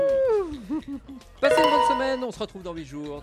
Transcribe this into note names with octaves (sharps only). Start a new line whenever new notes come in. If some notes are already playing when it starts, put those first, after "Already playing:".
D#5
B4
A#5
B5